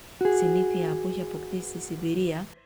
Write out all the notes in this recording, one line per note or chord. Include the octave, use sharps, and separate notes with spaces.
F#4 G#4